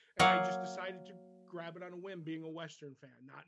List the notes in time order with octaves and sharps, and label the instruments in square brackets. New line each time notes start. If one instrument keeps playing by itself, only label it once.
[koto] F#3 A#3 C#5 F5 F#5